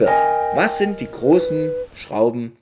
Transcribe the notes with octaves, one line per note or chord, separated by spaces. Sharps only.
A#4 D#5 G5 G#5
B4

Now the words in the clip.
wir es? Was sind die großen Schrauben,